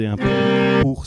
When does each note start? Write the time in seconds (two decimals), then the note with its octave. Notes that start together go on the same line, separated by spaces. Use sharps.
0.20 C3 G3 A#3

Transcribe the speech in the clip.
et un public pour